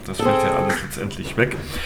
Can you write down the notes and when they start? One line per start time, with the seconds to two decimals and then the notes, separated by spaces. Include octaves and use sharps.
0.19 A4
0.22 G#4
0.25 C4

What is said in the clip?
Das fällt ja alles letztendlich weg.